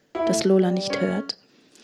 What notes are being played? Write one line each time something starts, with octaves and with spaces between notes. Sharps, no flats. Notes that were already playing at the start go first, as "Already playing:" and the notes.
E4
A3
G3
C#4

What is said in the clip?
das Lola nicht hört.